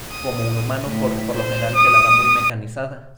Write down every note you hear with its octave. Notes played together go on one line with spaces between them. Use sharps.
D#6
A2
C5
D#6